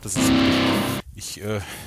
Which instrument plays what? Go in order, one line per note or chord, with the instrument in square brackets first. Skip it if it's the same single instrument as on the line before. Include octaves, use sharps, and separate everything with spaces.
[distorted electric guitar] G2 C3